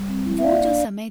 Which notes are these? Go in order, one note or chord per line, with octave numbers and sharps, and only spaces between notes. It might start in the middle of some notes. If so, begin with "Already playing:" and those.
Already playing: G3
C4
E4
E5
A#3 D5 F5
D4